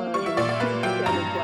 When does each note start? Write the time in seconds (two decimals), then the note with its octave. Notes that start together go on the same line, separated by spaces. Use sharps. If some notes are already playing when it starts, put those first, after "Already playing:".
Already playing: A#3
0.14 G3 C#6
0.26 E5
0.37 A#2 D5
0.49 D5
0.60 A#3 B4
0.83 F#3 G5
1.06 G2 A#5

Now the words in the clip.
euh, je veux plus faire de poids